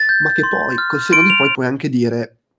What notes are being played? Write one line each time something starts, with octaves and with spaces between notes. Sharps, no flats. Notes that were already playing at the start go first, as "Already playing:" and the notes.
Already playing: A6
G6
C6
F6
C6 D7
F7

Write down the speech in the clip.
ma che poi col seno di poi puoi anche dire